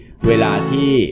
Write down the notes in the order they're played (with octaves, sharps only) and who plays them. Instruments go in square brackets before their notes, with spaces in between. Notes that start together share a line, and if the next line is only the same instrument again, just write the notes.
[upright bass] C#3 [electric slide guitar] E3 C#4 [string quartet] A3 F#4 [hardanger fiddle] A4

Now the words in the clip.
เวลาที่